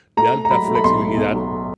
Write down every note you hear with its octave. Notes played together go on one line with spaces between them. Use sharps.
A3 A#5
A3
A#5
F#3 B5
A3
B5
B1 C6
A3
B1
F#3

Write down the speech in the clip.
de alta flexibilidad